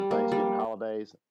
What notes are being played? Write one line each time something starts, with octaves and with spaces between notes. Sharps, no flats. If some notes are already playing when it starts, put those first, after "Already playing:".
Already playing: G3
A#3
G3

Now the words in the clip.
the Thanksgiving holidays,